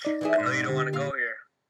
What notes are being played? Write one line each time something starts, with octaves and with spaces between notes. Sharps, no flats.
D#4 D5
E3 E4 G#4
G#2 B2
D3 G4
A#2 F4 F5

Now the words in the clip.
I know you don't want to go here,